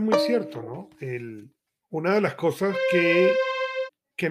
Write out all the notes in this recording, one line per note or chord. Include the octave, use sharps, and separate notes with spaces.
D#4 D5
C5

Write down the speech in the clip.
muy cierto, ¿no? El, una de las cosas que, que